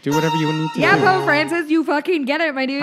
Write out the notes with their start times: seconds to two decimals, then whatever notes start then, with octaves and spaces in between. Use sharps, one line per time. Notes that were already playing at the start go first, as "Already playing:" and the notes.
0.12 A#4 A#5 E6
0.82 C#3 G#4 A#5